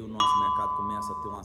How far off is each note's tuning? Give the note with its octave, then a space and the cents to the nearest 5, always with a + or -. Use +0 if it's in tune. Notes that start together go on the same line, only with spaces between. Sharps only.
B5 +40 D6 -15